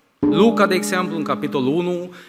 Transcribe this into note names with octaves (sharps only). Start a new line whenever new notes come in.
G#3 D4 G#4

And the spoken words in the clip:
Luca, de exemplu, în capitolul 1,